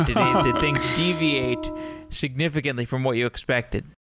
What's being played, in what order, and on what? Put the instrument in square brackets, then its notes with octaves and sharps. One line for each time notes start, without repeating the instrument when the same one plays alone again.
[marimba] D#2 [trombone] D#4 [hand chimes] F4 B5 E6